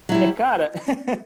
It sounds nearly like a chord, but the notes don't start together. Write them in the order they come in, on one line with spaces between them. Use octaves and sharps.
F#3 E4 G3